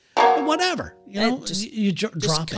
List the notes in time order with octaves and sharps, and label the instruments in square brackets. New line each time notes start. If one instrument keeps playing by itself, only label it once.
[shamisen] F#3 A3 A#3